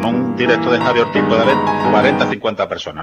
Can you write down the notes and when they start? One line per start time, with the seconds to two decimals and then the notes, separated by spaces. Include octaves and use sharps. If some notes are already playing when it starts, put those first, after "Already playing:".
Already playing: G2 E3 A#3
0.11 G2
0.46 E3 A#3
0.80 G1 A#5
1.14 G2 D#3 G#3 B3
1.44 B5
1.49 G1 A#5
1.67 G#5
1.80 A#5
1.84 G2 D#3 G#3 B3 G#5
2.02 G5